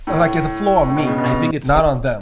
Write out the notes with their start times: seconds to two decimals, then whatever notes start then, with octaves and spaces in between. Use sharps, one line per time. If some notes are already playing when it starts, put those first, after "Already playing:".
0.07 A2
0.89 A2
0.96 B2
1.07 C#3
1.18 B2
1.29 B2